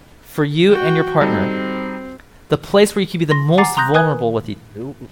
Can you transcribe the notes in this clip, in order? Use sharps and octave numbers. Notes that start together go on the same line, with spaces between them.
F#4 G5
G3 C4 D#4 A4
C6 A#6
F#5 G#5 A#5 D6 A6 C7
A#5 C6 D#6 F#6 G6 A#6
A#4 B4 G#5 D#6 F#6 G#6